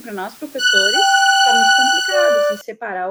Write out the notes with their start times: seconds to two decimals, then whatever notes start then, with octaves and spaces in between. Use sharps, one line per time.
0.57 F#6
0.95 G5
2.12 D5